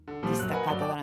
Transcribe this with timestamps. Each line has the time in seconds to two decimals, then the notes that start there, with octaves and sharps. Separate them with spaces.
0.08 D3
0.23 A#2 F3 G3
0.39 F#1 F#3 F#6
0.51 A#4 B4 D#5 F#5 G#5 B5
0.67 G1 F#3 D5 G7
0.79 D5 G5 A5 D6 D#6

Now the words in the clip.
distaccata dalla